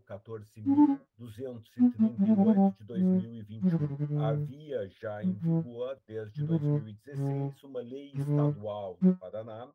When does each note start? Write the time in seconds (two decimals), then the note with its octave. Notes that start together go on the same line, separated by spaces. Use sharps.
0.66 C#4
0.76 D4
0.87 C#4
1.79 B3
1.99 A3
2.18 G3
2.26 A3
2.36 G3
2.45 A3
2.54 G3
2.94 F#3
3.61 F#3
3.70 E3
3.79 D3
3.89 C#3
3.98 D3
4.08 D3
5.22 F#3
5.41 E3
6.35 D3
6.48 E3
6.59 D3
7.12 C#3
8.14 C#3
8.25 D3
9.01 F#3